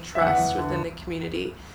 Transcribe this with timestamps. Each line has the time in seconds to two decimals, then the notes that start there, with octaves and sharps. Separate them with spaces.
0.15 E5
0.21 E2 F#5
0.39 E2
0.58 D3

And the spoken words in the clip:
trust within the community.